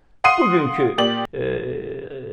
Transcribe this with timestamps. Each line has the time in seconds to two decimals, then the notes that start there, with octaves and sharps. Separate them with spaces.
0.24 F5 F#5 C6 D#6 C7 D#7
0.98 A#2 G4 D5 F#7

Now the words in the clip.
bugünkü e,